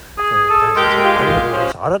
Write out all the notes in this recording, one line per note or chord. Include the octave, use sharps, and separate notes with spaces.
G#4
A4
G#3 G4 A#4
F4 G4
F4
F3 C#4